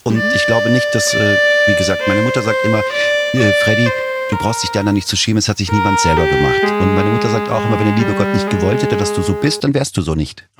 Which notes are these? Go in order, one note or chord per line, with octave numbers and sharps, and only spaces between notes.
D5
D5
C5
C5
D5
D5
C5
A#4
A#4
G4
G#3
G#3
G3
G#3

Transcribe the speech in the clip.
Und ich glaube nicht, dass, äh, wie gesagt, meine Mutter sagt immer, äh, Freddy, du brauchst dich da nicht zu schämen, es hat sich niemand selber gemacht. Und meine Mutter sagt auch immer, wenn der liebe Gott nicht gewollt hätte, dass du so bist, dann wärst du so nicht.